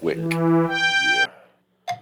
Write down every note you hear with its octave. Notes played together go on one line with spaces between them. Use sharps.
E3
G5